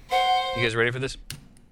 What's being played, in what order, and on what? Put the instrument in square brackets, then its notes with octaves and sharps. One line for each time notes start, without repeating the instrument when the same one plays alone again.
[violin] C5 [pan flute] F#5